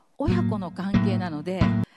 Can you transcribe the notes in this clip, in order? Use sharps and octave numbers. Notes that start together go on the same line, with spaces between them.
A2 F#3 A#3
A2 F#3 A#3
A2 F#3 A#3